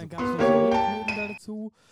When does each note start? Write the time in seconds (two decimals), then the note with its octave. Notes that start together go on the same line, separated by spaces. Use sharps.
0.18 B3 C6
0.39 A#3 G4 C#5
0.71 G5 A5
1.08 D#7